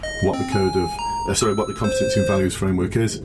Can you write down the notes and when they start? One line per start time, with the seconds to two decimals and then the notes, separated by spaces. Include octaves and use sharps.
0.03 D#5
0.33 C4
0.52 G#5
0.99 A#5
1.41 E6
1.84 C5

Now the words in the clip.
what the code of uh, sorry what the competency and values framework is.